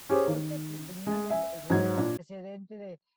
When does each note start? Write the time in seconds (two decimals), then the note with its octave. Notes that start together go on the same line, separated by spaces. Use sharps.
0.09 C#4 G4 G#4 C5
0.28 D#3
1.07 G#3
1.30 E5 G#5
1.70 G#2 F#3 G#6
1.97 A#2 D4